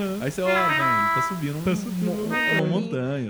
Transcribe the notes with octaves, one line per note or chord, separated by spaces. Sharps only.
F4
E4
D#4
E4
D#4